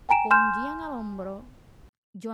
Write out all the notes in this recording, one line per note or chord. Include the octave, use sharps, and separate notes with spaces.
G5 G#5 A#5 D7 E7
G#5 C6 F6 G6 E7